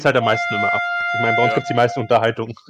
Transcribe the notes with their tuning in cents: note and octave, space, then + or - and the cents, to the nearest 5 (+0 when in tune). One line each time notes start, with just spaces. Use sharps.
F5 +0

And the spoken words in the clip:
es halt am meisten immer ab. Ich meine, bei uns Ja. gibt es die meisten Unterhaltung,